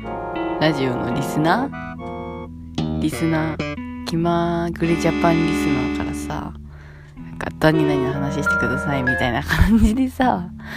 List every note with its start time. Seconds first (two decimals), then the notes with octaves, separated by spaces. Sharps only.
0.04 D#3 F3 F#3 F4 G#4 A#4
1.73 E5 F#5 B5 D6 D#6 F#6
1.99 F3 A#3 C#6
2.78 D#2
3.12 A#2
3.59 D3
4.81 G#3 D4 F#4
7.73 A3 D#4 F#4
8.13 D#3 F#3 G3
8.46 F6
8.90 D3 F3 G3
9.07 F4 C5 A5 G#6